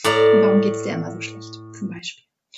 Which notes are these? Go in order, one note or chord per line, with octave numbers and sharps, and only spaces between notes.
A2 D5 A#5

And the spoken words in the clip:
Und warum geht's der immer so schlecht, zum Beispiel?